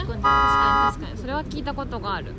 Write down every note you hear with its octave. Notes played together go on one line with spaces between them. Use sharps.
C#4 G#4 B5